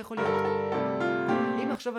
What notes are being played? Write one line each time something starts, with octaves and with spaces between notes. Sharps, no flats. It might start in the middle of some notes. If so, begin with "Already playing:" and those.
G2 D3 G3 A#4
A4
A#4
A4
D2 C3 G3 A4
F4
A#2 A3 C4 G4